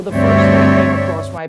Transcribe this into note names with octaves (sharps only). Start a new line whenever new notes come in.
D2 G2 C4 C#5 D5 E5